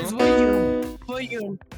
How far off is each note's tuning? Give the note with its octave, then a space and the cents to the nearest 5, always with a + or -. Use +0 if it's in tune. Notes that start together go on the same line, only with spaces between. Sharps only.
B3 +0 D#4 +0 F#4 +0